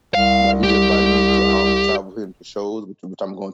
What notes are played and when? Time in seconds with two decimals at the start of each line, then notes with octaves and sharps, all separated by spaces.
0.15 C2 F5
0.63 G4